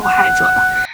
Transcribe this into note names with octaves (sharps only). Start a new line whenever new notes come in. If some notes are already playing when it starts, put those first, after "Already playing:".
F#5